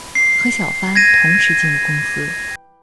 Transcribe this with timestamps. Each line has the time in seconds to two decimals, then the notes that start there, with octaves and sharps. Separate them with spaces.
0.15 C7
0.95 G#6 A#6 D#7